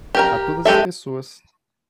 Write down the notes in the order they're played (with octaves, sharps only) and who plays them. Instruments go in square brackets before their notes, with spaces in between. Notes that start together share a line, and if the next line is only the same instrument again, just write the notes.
[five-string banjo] G4 A#4 A#5
G#3 G4 A4 E5